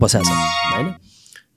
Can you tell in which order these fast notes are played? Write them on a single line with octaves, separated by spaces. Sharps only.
C#6 A#5 F5 D#6